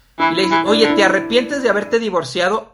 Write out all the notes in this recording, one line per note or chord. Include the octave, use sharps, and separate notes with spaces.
E3 E4
E4
E3
D4
D3
E4